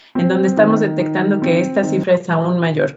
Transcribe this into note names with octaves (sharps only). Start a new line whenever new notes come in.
C4
D#3
D#3
C4
D#3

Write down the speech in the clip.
en donde estamos detectando que esta cifra es aún mayor.